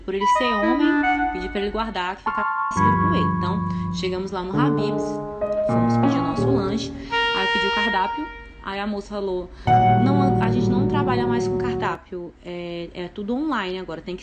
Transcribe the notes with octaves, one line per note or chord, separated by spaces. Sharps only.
B5
D#5
E4
D4
F#5
A5 C6 C#6 F6
D2 G2 F3 B5 C#6 G#6
D3
G#3
D#5
A#2
C#4
D#1
A#4
A1 A#2 D#3 F#3 G3 F#5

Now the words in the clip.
Por ele ser homem, pedi pra ele guardar, que ficava mais seguro com ele. Então, chegamos lá no Habib's, fomos pedir o nosso lanche. Aí eu pedi o cardápio, aí a moça falou: Não, a gente não trabalha mais com cardápio, é, é tudo online agora, tem que